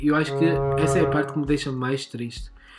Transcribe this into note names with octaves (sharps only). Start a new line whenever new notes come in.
C#3